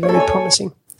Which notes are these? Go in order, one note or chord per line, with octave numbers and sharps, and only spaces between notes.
C#5
A4
G#5
C#5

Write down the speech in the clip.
very promising.